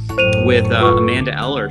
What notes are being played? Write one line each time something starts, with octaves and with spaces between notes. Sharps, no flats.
F#2 A2 C5 D#7 F7
F4 B4 C#6